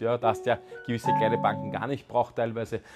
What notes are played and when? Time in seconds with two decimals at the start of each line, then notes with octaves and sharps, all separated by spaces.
0.21 F#4
0.71 A#4 F#6
1.04 D3 G3 C4 C#5 A5 B5